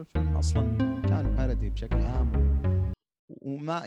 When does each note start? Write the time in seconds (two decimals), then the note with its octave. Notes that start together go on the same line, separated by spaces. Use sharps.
0.15 D#2
0.55 A2
0.80 C4
1.04 G2
1.25 G#1
1.91 A1
2.15 C2
2.34 C#2
2.64 F#2